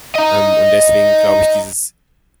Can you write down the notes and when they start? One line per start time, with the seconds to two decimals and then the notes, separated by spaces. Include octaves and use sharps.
0.15 D#5 A#5